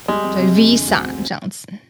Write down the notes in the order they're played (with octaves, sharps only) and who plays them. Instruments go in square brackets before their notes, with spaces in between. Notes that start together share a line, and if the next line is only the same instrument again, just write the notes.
[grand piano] G3 [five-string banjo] G#3
[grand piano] F2
C3
F2
D3
D2
C4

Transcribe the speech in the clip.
对 Visa 这样子。